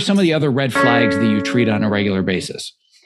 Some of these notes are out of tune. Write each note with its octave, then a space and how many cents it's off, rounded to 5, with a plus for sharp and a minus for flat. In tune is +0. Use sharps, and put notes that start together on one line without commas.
C#4 +0 A4 -5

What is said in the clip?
some of the other red flags that you treat on a regular basis?